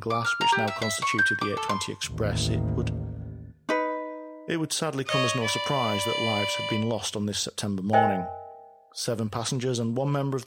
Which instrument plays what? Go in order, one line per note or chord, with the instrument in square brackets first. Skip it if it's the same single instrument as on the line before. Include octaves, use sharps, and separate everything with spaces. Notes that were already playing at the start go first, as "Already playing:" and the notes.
[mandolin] D6
F6
A#5
G4
E5
E5
C#6
G6
D6
A4
C6
[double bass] A1 D#2
[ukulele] D#4 B4
[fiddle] C#5 D#5
D5 B5
[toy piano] A#4 C5 D#5 E5 G5 G#5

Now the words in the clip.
glass which now constituted the 820 Express, it would it would sadly come as no surprise that lives had been lost on this September morning. Seven passengers and one member of